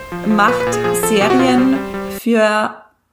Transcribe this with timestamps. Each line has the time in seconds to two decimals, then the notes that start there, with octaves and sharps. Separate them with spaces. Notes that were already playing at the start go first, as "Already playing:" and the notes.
Already playing: C5
0.12 F3
0.30 F3
0.48 A#2 B4
0.60 B4
0.67 A#2
0.73 G#4
0.84 F3 G#4
1.03 F3 A4
1.21 B2 G4
1.30 F#4
1.39 B2 F4
1.48 F#4
1.57 G3 C5
1.75 G3
1.94 G3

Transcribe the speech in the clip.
macht Serien für